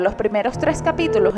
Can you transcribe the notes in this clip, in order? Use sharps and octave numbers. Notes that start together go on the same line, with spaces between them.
A#3
D#1
B3
A4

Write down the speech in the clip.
los primeros tres capítulos